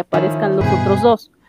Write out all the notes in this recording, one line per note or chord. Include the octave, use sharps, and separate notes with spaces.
D#3 F3 C#4 E4
G2 B2 G#4 B4 C5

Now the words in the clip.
aparezcan los otros dos.